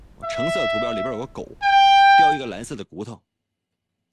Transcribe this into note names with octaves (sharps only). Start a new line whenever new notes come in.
E5
G5